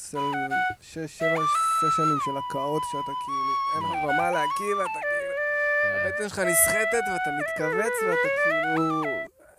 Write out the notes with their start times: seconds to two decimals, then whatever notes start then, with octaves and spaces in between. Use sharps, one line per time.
0.16 B5
0.33 F#5
0.50 F#5
1.20 E5
1.37 D6
1.55 E6
2.25 B5
3.28 C#6
3.81 B5
3.94 G5
4.08 F#5
4.20 G5
4.33 B5
4.51 C#6
4.68 D6
4.86 A5
5.02 D5
5.20 C#5
5.37 D5
6.43 E5
6.94 F#5
7.40 D5
7.46 E5
7.59 B4
7.73 A4
7.85 B4
7.98 A4
8.12 B4
8.25 C#5
8.37 D5
8.51 E5
8.64 F#5
8.77 E6
8.90 D6
9.04 E5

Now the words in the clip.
על שש, שבע סשנים של הקאות, שאתה כאילו, אין לך. כבר מה להקיא, ואתה כאילו, כן. הבטן שלך נסחטת, ואתה מתכווץ, ואתה כאילו,